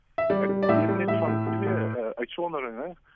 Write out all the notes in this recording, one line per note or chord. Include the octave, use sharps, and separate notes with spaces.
E5
G3 D5
G3
D5
A2 E5
G3
A2 E5
A2
A2
A2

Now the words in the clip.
Ek weet net van twee uh, uitsonderinge,